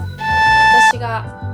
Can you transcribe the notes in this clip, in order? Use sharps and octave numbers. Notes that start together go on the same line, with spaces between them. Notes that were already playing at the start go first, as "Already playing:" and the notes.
A5